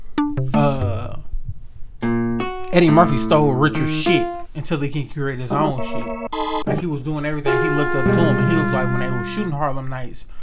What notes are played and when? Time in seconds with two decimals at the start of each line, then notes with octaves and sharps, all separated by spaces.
0.18 D4
0.37 C3
0.54 A3
0.81 G2
2.02 A#2
2.40 F#4
2.88 A2
3.75 D#3
4.06 F4
5.50 G3 G#3 D#4 E4 F#4
5.78 A#3 C#5 E5
6.33 D#4 A4 G#5 A5 B5 C6
6.67 D3 D#3 F#3 G#3 G4
7.46 F4 F#4 G#4
8.06 B2 G3 G#3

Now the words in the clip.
uh, Eddie Murphy stole Richard's shit until he can create his own shit. Like he was doing everything. He looked up to him, and he was like, when they were shooting Harlem Nights,